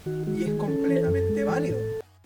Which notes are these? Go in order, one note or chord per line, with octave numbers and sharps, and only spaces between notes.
D#3 F#4
G#3 F#4
D#3 G#4
C#4 A4
E3
F#2
G#3
E3
A2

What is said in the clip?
Y es completamente válido.